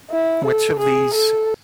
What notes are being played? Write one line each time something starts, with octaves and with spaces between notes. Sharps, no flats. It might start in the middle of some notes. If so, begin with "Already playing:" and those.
E4
A4
G#4
A4